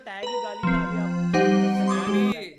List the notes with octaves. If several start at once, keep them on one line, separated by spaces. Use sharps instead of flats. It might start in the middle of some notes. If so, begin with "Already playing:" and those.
B4 A#5
F3 C4
G3 D#4 G4 C5 F#5
C6 D6 D#6
G#3 G4